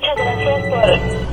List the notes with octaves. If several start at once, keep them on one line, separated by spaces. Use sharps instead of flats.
B1 F2 G#2 A4 B6